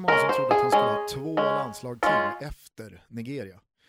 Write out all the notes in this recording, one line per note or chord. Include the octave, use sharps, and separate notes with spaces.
G#3 C#4 A#4
C5
G#4
G#3 C#4 G#4
G#3 C#4
G#3 C#4 F4